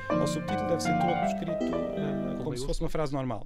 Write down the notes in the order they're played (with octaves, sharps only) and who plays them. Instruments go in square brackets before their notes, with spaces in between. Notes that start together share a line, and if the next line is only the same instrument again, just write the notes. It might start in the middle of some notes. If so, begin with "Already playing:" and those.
Already playing: [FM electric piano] G2 [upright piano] C5
[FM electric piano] D3 F3 A#3 D#4 [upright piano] D5
[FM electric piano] G2 [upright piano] F#5
[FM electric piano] D3 F3 A#3 D#4 [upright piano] F5
[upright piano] G5
F#5
F5
[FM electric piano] G3 [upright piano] E5
[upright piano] D#5
[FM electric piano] B3 E4 G4
[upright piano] D5
[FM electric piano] G3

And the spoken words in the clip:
ou subtítulo deve ser todo escrito uh, como se fosse uma frase normal.